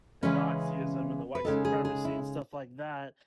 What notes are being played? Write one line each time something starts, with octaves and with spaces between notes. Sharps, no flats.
C#3 E3 G#3 C#4 B4
B4
C#3 G#3 D#4 A4
G#4
G#4
E4